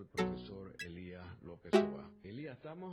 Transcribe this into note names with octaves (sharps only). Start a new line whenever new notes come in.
B1 F#3 A4 A#6 C7
G#6 B6 E7
G#3 F#4 G4 E5